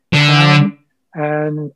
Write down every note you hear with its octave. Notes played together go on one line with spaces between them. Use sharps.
D3